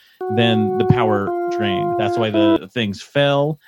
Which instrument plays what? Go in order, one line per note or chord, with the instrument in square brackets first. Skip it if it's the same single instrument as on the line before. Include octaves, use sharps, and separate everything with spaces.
[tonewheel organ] F#4
F4
E4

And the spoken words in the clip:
then the power drained. That's why the things fell.